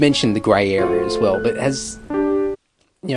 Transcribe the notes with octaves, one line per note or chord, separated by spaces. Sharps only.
C#4
A3 F4 F#4 C5
F#6
D4 G4